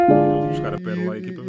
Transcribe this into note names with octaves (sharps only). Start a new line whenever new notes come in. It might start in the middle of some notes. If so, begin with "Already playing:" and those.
Already playing: F4
D3 G#3 D4 G#4 D5